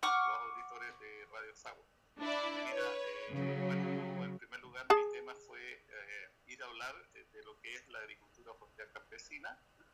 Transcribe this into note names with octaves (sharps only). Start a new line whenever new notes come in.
F#5 C#6 D6 F6
D4 E4 D5
B4 C#5
C#3 F#3
G#4 A5